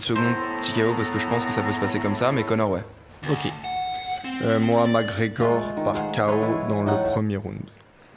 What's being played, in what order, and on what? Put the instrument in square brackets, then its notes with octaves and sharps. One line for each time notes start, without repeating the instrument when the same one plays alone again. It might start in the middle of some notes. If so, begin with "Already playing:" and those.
[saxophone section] A2 [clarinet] B3 [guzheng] C5 [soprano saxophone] A#5
[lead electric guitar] D2
F#5
C4
D5
[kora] G#3 A3 F4 F5
D#3
G#4 C5 F5 F#5
A3 G#4 B4 C#5
E3 G#3 E4
A2 A3 D#4 F#5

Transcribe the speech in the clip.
seconde, petit KO parce que je pense que ça peut se passer comme ça, mais Connor, ouais. Ok. Euh, moi, McGregor par KO dans le premier round.